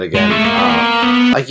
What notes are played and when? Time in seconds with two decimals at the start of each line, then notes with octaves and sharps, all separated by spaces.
0.14 G#3
0.30 A3
0.44 A#3
0.58 B3
0.69 A#3
1.03 B3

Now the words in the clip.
again, uh, like